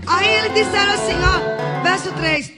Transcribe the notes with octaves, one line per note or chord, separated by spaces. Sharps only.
A2 F#3 G4
A3
B3
C4
A2 F#3 F#4
C4
B3
A3
E2 D3 F#3 B3
A3
E2 D3 F#3 B3
C4
D4
E2 D3 G3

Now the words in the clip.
Aí eles disseram assim: Ó. Verso 3: